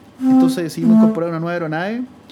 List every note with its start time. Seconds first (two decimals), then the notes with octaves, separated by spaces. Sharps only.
0.20 C4
0.81 C4
0.85 A3